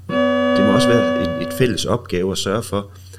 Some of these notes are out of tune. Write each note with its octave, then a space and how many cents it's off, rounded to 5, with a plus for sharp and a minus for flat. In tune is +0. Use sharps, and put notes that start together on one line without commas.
B3 +20 C#5 +45